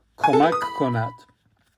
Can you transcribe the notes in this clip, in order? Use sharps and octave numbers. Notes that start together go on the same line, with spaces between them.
G#5
A4
B4
D#6
B5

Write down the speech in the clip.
کمک کند.